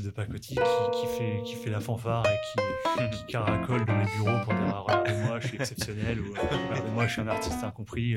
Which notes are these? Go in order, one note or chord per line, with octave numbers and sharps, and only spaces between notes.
A#3 B4
D#5
C5
E4
D#5
F2 A3 C4 E4 F4
G#3 A#3 E4 G#4 A4
G3 D4 D#4 F4 G4
A4
G2 D5 G5
F#3 A3 A#3 F4 C5 C#5
F4 D#5 F#5
F4 F#4 A4 B4 C#5 D5
F3 F#3 C#4 A#6 F#7 G7
F5 G6 B6 C#7 D7
A1 A#3 A4 E5 B5 D#7
B3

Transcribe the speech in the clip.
de pacotille qui, qui, fait, qui fait la fanfare et qui, qui caracole dans les bureaux pour dire ah, regardez-moi, je suis exceptionnel ou euh, regardez-moi, je suis un artiste incompris,